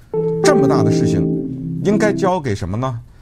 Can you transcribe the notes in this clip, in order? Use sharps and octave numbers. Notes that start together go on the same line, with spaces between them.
E3 A4
E3
A3 G4
C#4
E3 D#4
E3
A3
C#4
C4
C3
E3
G3
C4 E4
C3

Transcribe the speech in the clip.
这么大的事情，应该交给什么呢？